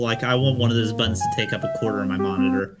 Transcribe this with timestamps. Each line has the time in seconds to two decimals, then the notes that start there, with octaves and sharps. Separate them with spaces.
0.09 G5
0.41 G#2
0.59 A2
0.79 A#3
1.05 F#2
1.20 G#5
1.40 G6
1.63 E5
1.85 C4
2.19 G4
2.38 C4